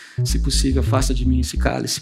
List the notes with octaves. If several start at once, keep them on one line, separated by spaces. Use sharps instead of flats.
B2
A1
G#1
D2
A2
F#1
D2
B1